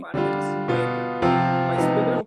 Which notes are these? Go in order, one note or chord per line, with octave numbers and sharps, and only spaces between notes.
D3 G3 D4 F4
B2 B3 F4
C3 F3 C4 F4
C3 F3 B3 D#4